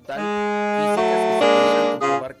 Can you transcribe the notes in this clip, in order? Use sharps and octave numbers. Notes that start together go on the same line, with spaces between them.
G#3
F#3 A3
G#3 A#3 D4
C#3 F4 G#4